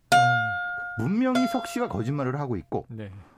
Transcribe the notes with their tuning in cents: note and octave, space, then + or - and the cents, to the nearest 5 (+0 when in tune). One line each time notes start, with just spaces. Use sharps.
F5 +30
F5 -25